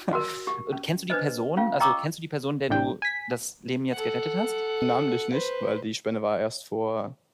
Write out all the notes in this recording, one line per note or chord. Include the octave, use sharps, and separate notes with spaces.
F#4 A#4
G4
C#4
D4 B4 C5 D#5
C#4 F4 F5
D#5 G5 A#5 C#6 D6 E6
A1 A2 D4 G5
G#5 B6
A4 F#5
B4 C5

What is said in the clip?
Ja. Und kennst du die Person? Also kennst du die Person, der du das Leben jetzt gerettet hast? Namentlich nicht, weil die Spende war erst vor